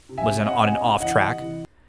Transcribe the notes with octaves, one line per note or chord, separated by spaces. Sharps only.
C3
E5 G#5
C3
C4 D#5 F#5
C3 G#5
D#5 F#5
D#4
E3 D#5 F#5
C3
E3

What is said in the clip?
was an, on an off track.